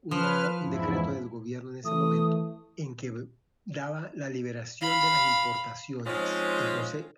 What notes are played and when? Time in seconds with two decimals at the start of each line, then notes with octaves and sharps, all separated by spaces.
0.11 F3 B4 F6
0.62 E2 G#2 E4
1.85 E3 A3 D#6
4.81 F5 B5
6.06 F3 G#3 C4 C#4 D#4 F4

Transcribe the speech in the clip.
un decreto del gobierno en ese momento en que daba la liberación de las importaciones. Entonces